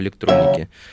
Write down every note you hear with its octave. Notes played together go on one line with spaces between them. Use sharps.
D#2 C#3 F#3 C#4 E5